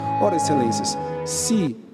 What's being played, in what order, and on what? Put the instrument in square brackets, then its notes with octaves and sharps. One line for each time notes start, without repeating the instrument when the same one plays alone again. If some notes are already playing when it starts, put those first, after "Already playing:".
Already playing: [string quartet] A2 E3 C#4
G#2 D#3
E2 D#3 B3
E2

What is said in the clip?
Ora, excelências, se